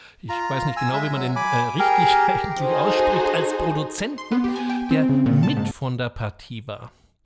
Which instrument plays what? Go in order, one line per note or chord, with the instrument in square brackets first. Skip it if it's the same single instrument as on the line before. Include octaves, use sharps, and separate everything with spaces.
[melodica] F4 A#5
G#5 E6
G#3 E5
F#3
G#5 B5 D6
G4 G#4 A#4 A#5
[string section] D#4 F#4 G#4 A4 C5
[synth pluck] C6
B3
G4
G#5
G5
C4
C#3
A#2
A5
G#2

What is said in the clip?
ich weiß nicht genau, wie man den äh, richtig eigentlich ausspricht, als Produzenten, der mit von der Partie war.